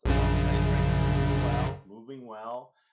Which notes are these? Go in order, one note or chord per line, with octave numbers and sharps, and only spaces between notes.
A#1 F#2 C#3